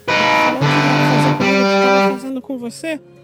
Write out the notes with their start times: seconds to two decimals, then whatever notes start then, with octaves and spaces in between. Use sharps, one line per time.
0.09 D#4 B4
0.61 D3 B3
1.40 G3